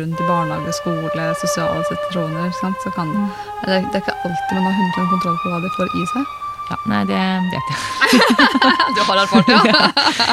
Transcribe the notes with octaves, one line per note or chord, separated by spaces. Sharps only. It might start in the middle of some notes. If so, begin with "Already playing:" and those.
C5
D5
C5
G#4
G5
A#5
D6
D#6
D6
A#5
C6
C6
C6